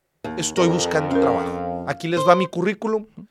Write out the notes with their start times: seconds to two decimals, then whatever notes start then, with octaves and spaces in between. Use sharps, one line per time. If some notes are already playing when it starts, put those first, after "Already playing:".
0.24 D#2
0.57 F2 A#4
1.11 C#4 A#4 F5
2.17 C5